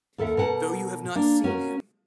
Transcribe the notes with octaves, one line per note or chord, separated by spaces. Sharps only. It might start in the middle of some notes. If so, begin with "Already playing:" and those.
D#2 A4 A#4 E5 F#5
B2 A#4 F#5 A5
A#3 D4
C#4 F#4 A#4